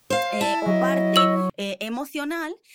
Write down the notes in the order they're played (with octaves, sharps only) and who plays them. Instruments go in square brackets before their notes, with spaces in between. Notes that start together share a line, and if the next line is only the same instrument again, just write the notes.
[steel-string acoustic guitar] C5 F5
[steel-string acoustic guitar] E4 [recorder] A5
[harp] F#3 [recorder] D#5
[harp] C#5 [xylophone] E6 F#7